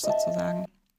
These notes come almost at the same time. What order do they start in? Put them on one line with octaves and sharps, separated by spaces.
D#5 E5 A5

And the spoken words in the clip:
sozusagen.